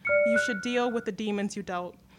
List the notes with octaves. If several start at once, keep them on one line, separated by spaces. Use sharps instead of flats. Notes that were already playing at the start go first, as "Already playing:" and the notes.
D5 F6 C#7
F6 F#6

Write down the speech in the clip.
you should deal with the demons you dealt.